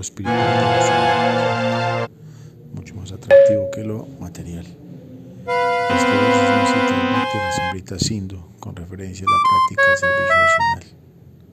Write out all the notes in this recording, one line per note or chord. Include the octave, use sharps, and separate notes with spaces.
A#2 E3 C5 F5 F#5 G#5 A5
C#5
B4 F5
B3 C4
C5 G#5 C6
D6
C6
C#5
C#5
E5
A#5